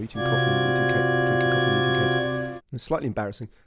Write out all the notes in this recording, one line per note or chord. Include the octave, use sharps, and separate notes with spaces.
C3 F4 F#4 D5 G#6